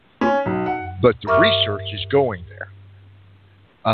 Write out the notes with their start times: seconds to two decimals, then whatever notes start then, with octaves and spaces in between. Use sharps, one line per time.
0.21 C#4
0.46 B1
0.66 F#5
1.27 G2 A#4 E5 C#6 D6 F6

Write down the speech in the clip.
But the research is going there.